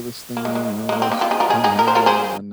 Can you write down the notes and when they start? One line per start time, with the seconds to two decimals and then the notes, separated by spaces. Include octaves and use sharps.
0.37 A#3
0.45 G#3
0.55 G#3
0.89 G#3
0.92 A#3
1.02 C4
1.12 A#3 D#4
1.21 C4 F4
1.31 D#4 G#4
1.40 F4 A#4
1.50 D#4 G#4
1.64 D#4 G#4
1.79 A#4
1.88 C5
1.95 F4 A#4
2.06 G#4 C5